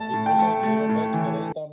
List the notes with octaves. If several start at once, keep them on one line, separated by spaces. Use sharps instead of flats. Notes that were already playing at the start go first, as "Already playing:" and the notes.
Already playing: A3 A5
A2
G5
A3
A3
A2
E3